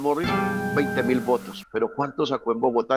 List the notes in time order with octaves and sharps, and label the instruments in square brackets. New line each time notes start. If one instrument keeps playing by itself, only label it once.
[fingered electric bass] F#2 B2 E3 [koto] G3 A4 F5 [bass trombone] G#3 [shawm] G5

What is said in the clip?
Morris, 20 mil votos, pero ¿cuánto sacó en Bogotá?